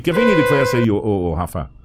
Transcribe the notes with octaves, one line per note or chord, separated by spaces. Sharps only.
B4 C5